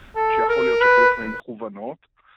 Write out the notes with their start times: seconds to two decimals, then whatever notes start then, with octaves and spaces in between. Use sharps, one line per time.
0.16 A4
0.49 A#4
0.81 B4